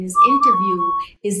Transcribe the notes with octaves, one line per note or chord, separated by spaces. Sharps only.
D6
C#6
D6
C#6
C#6